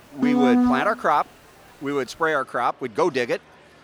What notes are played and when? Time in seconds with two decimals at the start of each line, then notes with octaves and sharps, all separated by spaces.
0.22 B3